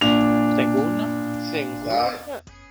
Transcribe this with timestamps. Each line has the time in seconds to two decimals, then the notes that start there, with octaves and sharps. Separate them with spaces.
0.01 A#2 D4 F7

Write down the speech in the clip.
Sengun? Sengun, Dai.